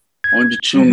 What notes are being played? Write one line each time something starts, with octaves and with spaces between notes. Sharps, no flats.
G#6